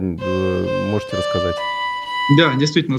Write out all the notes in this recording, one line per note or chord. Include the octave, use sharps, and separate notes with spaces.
C5
C5
D5
B5
B5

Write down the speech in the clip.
можете рассказать? Да, действительно,